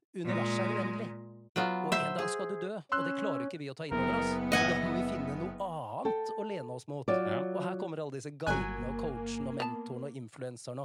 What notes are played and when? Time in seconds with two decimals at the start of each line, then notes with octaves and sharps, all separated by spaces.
0.24 A#2 G#3
1.56 F#3 B3 F4
1.92 C5 E5
2.19 G#4
2.92 C#4 C6 E6 F#6
3.91 F#1 B3 A#4
4.52 D#5 E5 F#5 G#5
6.05 A4 G5
7.08 F#3 F4 C#5 D5
8.47 G1 F#3 A#3 G#5 F#6
9.60 B3 A5